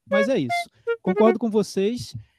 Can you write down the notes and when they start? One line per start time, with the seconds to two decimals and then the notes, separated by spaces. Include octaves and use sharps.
0.11 C#5
0.49 F5
0.87 A#4
1.06 F#4
1.15 G#4
1.25 F#4